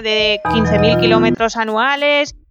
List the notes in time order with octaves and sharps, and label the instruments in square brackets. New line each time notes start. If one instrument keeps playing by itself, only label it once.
[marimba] D#5
E2 B2 E3 D#4 B5
F#3 D#5
D#5
F4
B3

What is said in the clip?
de 15.000 kilómetros anuales